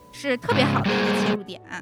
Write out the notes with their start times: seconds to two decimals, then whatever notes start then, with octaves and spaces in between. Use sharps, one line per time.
0.51 G#2 C#3
0.86 G3 G#3 A#3 G#4 C5